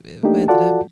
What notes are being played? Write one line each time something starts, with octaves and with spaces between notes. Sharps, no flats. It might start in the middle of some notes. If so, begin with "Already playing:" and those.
A3 A#3 D4 D#4 G4
F4 F#4 A4 D5 F#5 A5